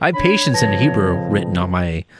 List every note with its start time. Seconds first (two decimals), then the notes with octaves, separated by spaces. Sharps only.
0.14 D4 C#5 B5
0.53 F2 C#3 F3 B4 A5 A#6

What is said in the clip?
I have patience in Hebrew written on my.